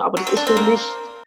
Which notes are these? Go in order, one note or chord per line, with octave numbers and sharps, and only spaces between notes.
F#3
C4
D4
C4
A#3